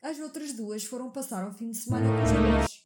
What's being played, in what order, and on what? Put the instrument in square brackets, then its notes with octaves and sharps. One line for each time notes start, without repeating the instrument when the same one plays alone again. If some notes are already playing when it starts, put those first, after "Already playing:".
[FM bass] A2 [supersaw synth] A3 A#3 D#4
[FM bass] C#2